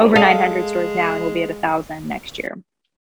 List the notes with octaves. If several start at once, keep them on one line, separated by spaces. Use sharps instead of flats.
G#3 A4 D#5 F5 A5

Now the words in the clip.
over 900 stores now and we'll be at a thousand next year